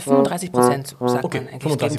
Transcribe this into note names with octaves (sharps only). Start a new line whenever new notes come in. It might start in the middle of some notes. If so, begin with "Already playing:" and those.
C#3
B2
B2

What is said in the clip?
35 Prozent sagt okay, man eigentlich. 35